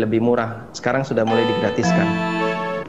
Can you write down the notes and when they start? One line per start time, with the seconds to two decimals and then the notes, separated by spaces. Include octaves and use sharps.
1.27 B3 A4 G5
1.83 F3 A3 E4 A5
2.37 A4 C#5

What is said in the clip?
lebih murah sekarang sudah mulai digratiskan